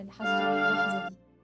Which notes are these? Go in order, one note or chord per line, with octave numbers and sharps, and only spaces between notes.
D3 G3 D4 F5
F5